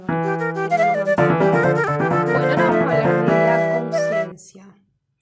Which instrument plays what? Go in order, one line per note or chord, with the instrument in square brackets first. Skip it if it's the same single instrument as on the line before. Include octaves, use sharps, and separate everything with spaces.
[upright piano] E3
[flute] G4
A#4
G4
F5
E5
F5
D5
D5
[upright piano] D3 F3 [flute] D5
[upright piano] E3
[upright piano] E3 G3 [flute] G4
[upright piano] D3 F3 [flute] A#4
[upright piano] D3 F3 [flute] C5
[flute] A#4
G4
[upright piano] D3 [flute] A4
[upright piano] E3 [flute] G4
[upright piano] D3 F3 [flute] A4
[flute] A#4
[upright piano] D3 F3
[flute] C5
[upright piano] F3 A3 [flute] C5
[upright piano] F3 A3 [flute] E5
[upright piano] E3
[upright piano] D3 [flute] E5
[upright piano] D3 F3 [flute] C5
[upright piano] E3 G3 [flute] E5
[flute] E5
D5
E5